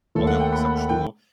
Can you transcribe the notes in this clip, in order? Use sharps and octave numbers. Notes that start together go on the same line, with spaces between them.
D#2 D#3 A3 A4
F#5
G5
B5
D#3 G5